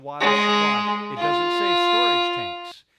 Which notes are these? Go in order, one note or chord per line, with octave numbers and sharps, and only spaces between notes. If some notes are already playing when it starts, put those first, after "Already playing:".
G#3
F4